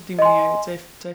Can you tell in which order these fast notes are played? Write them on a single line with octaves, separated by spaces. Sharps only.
D#5 C6 G#5